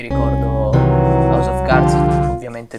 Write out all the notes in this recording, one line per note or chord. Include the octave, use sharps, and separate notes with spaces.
C2 C#4
C3 D#3 E3 F#3
D3 F3 F4 G4